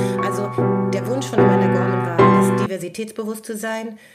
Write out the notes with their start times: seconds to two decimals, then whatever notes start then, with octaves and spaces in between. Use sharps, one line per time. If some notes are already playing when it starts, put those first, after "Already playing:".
Already playing: B2 G3
0.18 C#6
0.58 B2 G3
1.38 B2 G3
2.19 B2 G3 C6